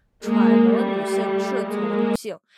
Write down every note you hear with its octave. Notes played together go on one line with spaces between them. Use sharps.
G#3 A#3
G3 A3
G#3 A#3